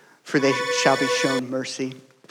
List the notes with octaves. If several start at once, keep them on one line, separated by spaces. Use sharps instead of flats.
B4 C#6 A6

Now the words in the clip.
for they shall be shown mercy.